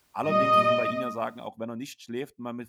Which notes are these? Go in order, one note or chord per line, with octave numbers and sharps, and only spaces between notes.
A#2 G3 D#5